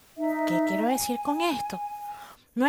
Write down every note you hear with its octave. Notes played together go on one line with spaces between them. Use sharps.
D#4 E5
G#5